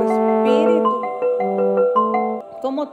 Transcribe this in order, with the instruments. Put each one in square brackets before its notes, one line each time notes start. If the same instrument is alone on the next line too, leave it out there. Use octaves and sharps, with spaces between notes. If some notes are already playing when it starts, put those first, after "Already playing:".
Already playing: [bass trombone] A3 [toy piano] G4
[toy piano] F#5
F#5
B4
B4
C6
F#5
B4
[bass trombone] G3 [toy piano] F#5
[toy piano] B4
B4
[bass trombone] A3 [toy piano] C6
[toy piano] F#5